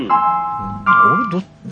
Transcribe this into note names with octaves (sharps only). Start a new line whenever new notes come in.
G#5 C6 E6
C6 D6 F6